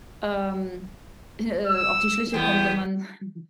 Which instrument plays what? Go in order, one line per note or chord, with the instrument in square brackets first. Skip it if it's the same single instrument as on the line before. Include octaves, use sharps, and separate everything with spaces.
[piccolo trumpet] E6
[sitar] E2 B3 [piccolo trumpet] G5